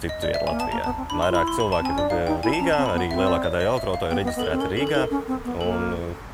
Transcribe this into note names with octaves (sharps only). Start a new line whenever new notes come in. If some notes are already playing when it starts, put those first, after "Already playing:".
D#5
D5
E5
A#3 G#5
B3 A5
A#3 A#5
B3 A5
C4
D4 B5
C6
F4
E4 B5
C6
B5
A5
C4
G#5
C#4
D4 D5
D#4 F5
D#4 G5
E4 G#5
A5
C#4 A#5
A5
C4
B5
B3
F#5
C4 E5
D5
C#5
D#5
E5
F5
B3 G5
B3
D#5
B3
A4
A#4
C4
C#4 A#4
C#4 A4
A4
D#4 A#4
C#4
C4
B3
A#3 A4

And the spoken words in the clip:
citur vietā Latvijā. Vairāk cilvēki ir eh, Rīgā, arī lielākā daļa autoautoru ir reģistrēta Rīgā. Un uh,